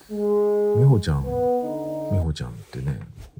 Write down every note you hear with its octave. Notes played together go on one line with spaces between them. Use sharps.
G#3
B3
D3 D#4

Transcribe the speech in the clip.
美穂ちゃん、美穂ちゃんってね、